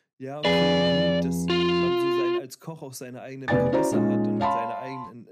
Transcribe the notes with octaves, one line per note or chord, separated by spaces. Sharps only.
F2 G#4 B4 D5
F4
F1 B3 B4 D5 G#5 A6
C#4 E4 F#4 C5 D5 A#5
A#2 G#3 C#4 D#4 F4
C#5 F5 A5 B5 C6